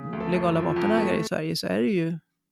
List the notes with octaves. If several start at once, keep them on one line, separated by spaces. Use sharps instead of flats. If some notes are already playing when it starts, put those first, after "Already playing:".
Already playing: C#3
D2
A4
F#2
F3
F2
A3